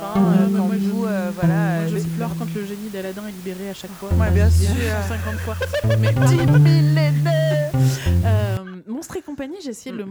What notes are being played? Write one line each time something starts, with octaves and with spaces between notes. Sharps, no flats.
G3
F3
G3
E3
F2
F2
E2
F2
A2
C3
C3
D3
C3
F2
G2
A2